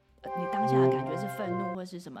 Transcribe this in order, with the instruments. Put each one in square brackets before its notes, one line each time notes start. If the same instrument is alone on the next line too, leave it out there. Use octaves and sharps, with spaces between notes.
[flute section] G4 C5 G5 C6
[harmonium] C3
[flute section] C5 F5 C6
[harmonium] A#2